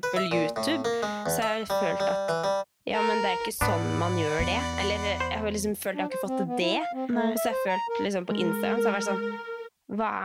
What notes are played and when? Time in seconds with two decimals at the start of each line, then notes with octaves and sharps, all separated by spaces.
0.03 B4
0.16 E5
0.31 A#2
0.56 A2
0.85 A#3
1.03 G#3
1.26 E2
1.42 E5
1.70 G3
2.00 G3
2.28 E3
2.44 G3
2.93 A#4
3.61 G#2 B3 D4 D5 F#5 B5
4.39 E2
5.20 C5
5.94 D4
6.11 C5
6.27 C4
6.47 B3
6.60 E4
6.80 F5
6.93 C4
7.12 A3
7.36 E5
7.51 C5
7.69 A#5
7.89 A#4
8.31 G#3 A#4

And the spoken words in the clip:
YouTube, så har jeg følt at ja, men det er ikke sånn man gjør det. Eller jeg har liksom følt jeg har ikke fått til det. Nei. Og så har jeg følt liksom på Instagram så har jeg vært sånn hva